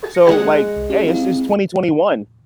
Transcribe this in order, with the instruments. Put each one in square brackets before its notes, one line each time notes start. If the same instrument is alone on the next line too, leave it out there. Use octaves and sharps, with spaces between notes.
[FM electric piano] A#6 C#7
[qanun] G#3 F#5
[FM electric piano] C2
C#4 G4 G#4
C4 E4 F5